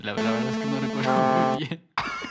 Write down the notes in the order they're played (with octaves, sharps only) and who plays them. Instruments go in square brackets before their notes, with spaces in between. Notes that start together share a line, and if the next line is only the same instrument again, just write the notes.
[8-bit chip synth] A3
[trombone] C3